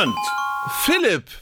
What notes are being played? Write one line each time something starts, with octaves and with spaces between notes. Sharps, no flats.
C6
G#5
F6
C#6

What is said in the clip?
Roland! Philipp,